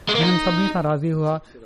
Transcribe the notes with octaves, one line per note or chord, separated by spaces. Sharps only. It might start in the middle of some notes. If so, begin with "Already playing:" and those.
G#3
A#3
D#4